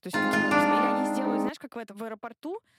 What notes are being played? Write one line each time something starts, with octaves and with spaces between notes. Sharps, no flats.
G#3 C4 D#4 F4
F4
D4
G#3 C4 D#4
G#3 C4 D#4